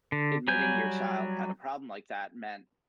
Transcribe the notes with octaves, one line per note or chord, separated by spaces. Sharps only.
D3
F#3 G3 G#5 G6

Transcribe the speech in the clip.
admitting your child had a problem like that meant